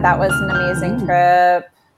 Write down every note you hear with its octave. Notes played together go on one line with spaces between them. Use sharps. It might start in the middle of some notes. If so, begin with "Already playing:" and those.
Already playing: D2 C3 D#3
F6
F6
G6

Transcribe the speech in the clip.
That was an amazing trip,